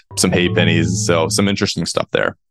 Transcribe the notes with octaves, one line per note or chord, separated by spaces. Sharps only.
G2
F#3
G2
A2
G#3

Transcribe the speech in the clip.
some hay pennies. So, some interesting stuff there.